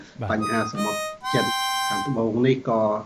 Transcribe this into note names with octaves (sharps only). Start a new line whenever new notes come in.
D#6
D#5
G5 C6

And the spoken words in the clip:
បញ្ហាសមុទ្រចិនខាងត្បូងនេះក៏